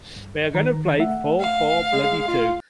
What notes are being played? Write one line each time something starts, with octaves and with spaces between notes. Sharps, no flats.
G2
D#3 A#5
A3 E5 F#5
F5
G#3
F4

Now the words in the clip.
we are going to play four four bloody two.